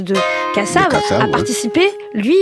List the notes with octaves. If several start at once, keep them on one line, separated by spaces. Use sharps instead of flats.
D#4 F4 C5
G#4